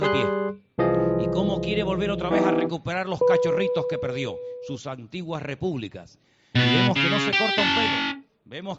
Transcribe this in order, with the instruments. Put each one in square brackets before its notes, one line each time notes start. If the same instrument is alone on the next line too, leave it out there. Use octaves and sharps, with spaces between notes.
[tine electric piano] G3 G#4 C6 F#6
C2 E3 F3 G#4 D#5
E3 B3 D#4 G4
[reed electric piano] B4
[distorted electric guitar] B2 B4
C#3
G4
C#4 A5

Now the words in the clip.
de pie. Y cómo quiere volver otra vez a recuperar los cachorritos que perdió, sus antiguas repúblicas y vemos que no se corta un pelo, vemos